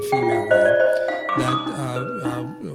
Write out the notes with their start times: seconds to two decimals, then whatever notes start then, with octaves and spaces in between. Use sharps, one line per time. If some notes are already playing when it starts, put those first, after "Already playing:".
Already playing: G#4
0.12 G5
0.23 F4
0.32 F5
0.51 C5 D#5
0.65 D5
0.80 C5 D#5
1.08 D#4 F5
1.29 D6
1.37 D#4
1.48 D#6
1.66 D#4
1.96 B4
2.25 D#4